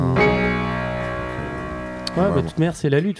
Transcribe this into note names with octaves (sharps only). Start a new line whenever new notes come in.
B1 G#4 C#7